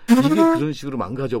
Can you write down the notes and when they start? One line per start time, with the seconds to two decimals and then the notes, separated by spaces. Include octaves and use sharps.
0.09 A#3
0.16 C4
0.23 C#4
0.29 D#4
0.36 E4